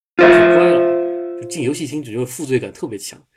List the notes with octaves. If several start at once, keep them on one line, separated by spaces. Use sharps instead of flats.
F4 C5 E5